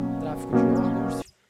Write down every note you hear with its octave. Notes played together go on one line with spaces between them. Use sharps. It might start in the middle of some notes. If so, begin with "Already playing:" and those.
Already playing: B2 F#3 A#3 C#4
B2 F#3 A#3 C#4